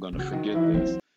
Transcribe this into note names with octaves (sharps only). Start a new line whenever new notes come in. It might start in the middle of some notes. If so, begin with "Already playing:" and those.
C#3
F#4
D#3
D#4
E3 E4
D#4
F#3 C4